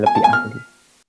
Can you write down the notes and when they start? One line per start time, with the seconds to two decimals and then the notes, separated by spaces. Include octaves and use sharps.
0.06 G#5
0.15 A5
0.24 G#5
0.33 F6